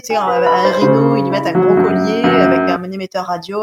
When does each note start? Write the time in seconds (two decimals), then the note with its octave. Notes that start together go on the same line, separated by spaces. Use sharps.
0.10 G#5
0.27 B4
0.46 B5
0.65 C5
0.82 C#3
1.30 E4
1.55 F#3
1.77 F#2
2.24 F#2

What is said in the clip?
Tu sais, un, un rhino, ils lui mettent un gros collier avec un émetteur radio